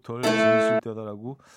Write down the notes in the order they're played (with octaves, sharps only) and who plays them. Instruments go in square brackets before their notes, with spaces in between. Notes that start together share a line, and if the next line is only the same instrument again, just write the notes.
[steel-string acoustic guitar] A3 E4 A4